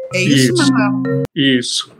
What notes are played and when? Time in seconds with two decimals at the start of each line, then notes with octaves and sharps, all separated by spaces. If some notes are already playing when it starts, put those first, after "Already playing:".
Already playing: C5
0.11 C3
0.59 F#3 C4
1.05 C#3 A#4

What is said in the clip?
É isso, isso Manuel? Isso.